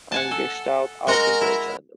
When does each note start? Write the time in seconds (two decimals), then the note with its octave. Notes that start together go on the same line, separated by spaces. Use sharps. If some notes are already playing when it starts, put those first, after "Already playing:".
0.12 F#5 G#5 A5
0.31 A4
1.07 G#3 F#4 A#4 D#5
1.41 E4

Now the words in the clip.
angesteckt, auch in Deutschland.